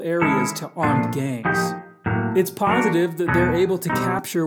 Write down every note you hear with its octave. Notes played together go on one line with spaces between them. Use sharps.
D#3 G#3 C#4 E4 A4
A#2 F3 A3 D4 F4
A2 F3 A#3 D#4 G4
A2 F#3 A#3
F#3 A#3 D4 F#4 A#4
E2 B2 F#3 A3
B2 G3 C4 D#4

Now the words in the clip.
areas to armed gangs. It's positive that they're able to capture